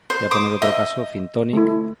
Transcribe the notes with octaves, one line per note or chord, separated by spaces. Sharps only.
C5
C5 D6 D#6
D#5 E5
A3 E4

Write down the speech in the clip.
Voy a poner otro caso, Fintonic,